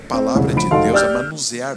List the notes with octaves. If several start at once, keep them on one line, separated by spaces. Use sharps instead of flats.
C4
E1 C2 C#3
F3 B5 D7
F1 D#4 F#4 A4 F5 C6
G4 D5 E6 F6 G6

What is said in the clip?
palavra de Deus, a manusear